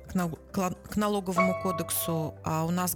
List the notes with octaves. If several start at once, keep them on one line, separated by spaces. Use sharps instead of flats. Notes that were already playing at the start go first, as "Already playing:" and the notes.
E5 C#6 C#7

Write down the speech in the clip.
к налоговому кодексу. А у нас